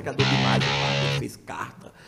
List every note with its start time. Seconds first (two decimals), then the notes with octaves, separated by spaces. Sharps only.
0.20 C2
0.61 C#2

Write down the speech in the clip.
agradou demais o Papa. Ele fez carta,